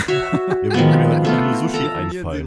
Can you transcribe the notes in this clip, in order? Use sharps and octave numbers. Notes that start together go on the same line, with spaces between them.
F#4 C#5 E5
D#3 F3 G#3 B3
A3 B3 F4
A4 A#5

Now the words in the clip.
ja, mir würde halt wirklich nur Sushi einfallen.